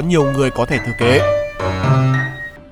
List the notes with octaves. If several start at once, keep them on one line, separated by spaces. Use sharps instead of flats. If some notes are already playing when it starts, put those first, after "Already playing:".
C#5
B6
G2
D5
F#2
C3
A#6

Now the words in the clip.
nhiều người có thể thừa kế.